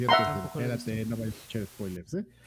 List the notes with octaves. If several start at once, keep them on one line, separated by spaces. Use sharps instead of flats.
E5 F#5 A#5 C6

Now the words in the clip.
este, he espérate, visto. no vayas a escuchar spoilers, ¿eh?